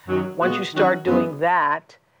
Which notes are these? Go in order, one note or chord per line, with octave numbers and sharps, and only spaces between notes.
F#2 D#3 F#3
A#2 G#3 B3 F#4
D#3 F#3 C#4 F#4
F#2 E3 G#3 B3